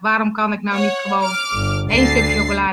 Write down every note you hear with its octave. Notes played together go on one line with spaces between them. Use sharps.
C#5 F#5
D6 F6
G1
D2 D3 A6 C7